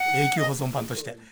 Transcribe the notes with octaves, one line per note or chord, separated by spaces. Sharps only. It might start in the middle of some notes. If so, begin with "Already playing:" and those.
Already playing: F#5
D#5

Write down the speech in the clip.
永久保存版として。